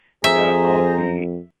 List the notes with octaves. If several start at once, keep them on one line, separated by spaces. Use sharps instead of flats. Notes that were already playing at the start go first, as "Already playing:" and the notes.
F2 G#4 C5 E5 A#5